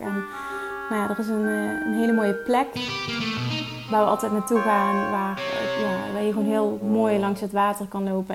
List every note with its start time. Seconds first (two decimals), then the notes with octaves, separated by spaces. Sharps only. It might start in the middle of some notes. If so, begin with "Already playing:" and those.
0.05 D4 G4
0.33 C#4
1.44 D#4 G5
2.05 A#4
2.76 B3
2.88 G4
3.08 A#3
3.20 A3
3.37 B2
3.50 D#4
3.87 C4
4.55 F4 C#5 G5 C#6
5.38 C3 C#5
6.34 C#4
6.79 A2